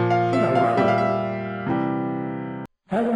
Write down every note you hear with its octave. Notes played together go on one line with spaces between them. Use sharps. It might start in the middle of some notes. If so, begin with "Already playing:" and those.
Already playing: A#2 F3
F5
E5
F5
A#2 G3 E5
F5
E5
C3 E3 G3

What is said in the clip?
كما هو معروف. هذا